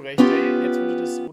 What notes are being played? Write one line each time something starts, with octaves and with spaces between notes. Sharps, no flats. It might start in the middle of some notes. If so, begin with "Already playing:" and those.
B3 C#4 F4 G4